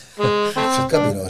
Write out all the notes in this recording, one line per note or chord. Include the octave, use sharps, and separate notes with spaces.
G#3
A3 C4
D4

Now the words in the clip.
před kabinou.